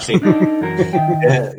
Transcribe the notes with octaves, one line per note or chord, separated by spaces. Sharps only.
D4 D#4 A4 D5
F#2 E3 F#4 A#4 A#5
D#3 E5 G5